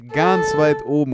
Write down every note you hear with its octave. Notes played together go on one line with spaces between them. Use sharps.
A4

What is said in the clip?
ganz Ja, weit oben